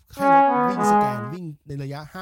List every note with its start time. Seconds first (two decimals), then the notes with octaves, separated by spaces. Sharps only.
0.20 C#4
0.48 B3
0.78 G#3